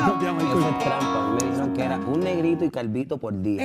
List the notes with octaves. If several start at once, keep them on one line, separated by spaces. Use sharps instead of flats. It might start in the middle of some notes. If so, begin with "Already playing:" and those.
Already playing: F#2 C#4 E4 F#4
F#3
C#4 E4
F#3 B3 D#4
A#3 C#4
F#2 C#4 E4
F#2
F#2
D#3